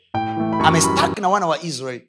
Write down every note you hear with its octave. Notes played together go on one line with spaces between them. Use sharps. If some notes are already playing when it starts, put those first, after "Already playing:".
A2 G5
E3 A3
B5
F#2 C#6
E3 G3 B5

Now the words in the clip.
amestak na wana wa israel.